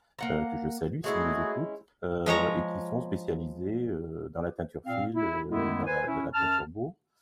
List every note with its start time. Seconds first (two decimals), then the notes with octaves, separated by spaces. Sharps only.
0.19 A#3 F#5 A#5
1.04 G#3 A3 C#4 E4 F#4 G#4
2.26 F3 G#3 C#5 A#5
4.85 A#2 C4 F5
5.15 E4
5.50 F#2 D#3 G#3 A3 B3 E4
5.86 B4 C5 G#5
6.07 C#4 E4
6.33 F#2 A5 F6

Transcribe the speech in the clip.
euh, que je salue s'ils nous écoutent, euh, et qui sont spécialisés euh, dans la teinture fil et dans la, teinture